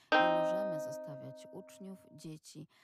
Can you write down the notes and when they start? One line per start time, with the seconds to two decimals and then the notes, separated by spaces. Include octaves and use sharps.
0.12 C4 D#4